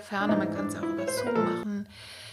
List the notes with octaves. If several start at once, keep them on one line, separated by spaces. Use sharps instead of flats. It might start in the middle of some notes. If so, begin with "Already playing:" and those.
D4
G#2 E3 D#4
D4
E4
C#5
C5
B4
A#4
A#2 F3 A4